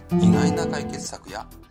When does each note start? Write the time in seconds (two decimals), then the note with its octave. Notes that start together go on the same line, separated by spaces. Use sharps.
0.11 F3
0.22 A2
0.33 D3
0.44 B3